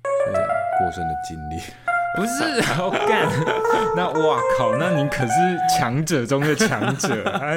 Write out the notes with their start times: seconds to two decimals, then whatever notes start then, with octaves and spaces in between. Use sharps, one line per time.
0.05 C#5
0.20 D5
0.34 E5
0.49 F5
0.73 F#5
1.88 F5
2.91 G4
3.00 G#4
3.07 A4
3.16 A#4
3.25 B4
3.47 A4
3.65 A#4
3.70 A4
4.15 A#4
4.38 C5
4.61 C5
4.73 D5
4.84 D5
4.95 G#5
5.20 G5
5.30 F#5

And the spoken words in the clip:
所以过剩的精力。不是，好干，那哇靠，那你可是强者中的强者啊！